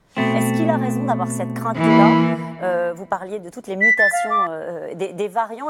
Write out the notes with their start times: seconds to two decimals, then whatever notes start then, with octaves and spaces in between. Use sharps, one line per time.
0.17 B2 A3 C4
1.77 E3 A#3
3.81 B6
3.98 A6
4.12 F5
4.30 D6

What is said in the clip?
Est-ce qu'il a raison d'avoir cette crainte-là? euh, vous parliez de toutes les mutations euh, des, variants.